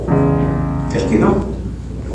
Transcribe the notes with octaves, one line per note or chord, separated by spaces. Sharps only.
E2 C#3 G#3